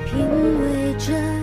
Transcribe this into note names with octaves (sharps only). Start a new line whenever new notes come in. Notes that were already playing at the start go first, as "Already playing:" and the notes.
A#1 A#2 F3 D#5
D5
A4
A#4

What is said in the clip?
品味着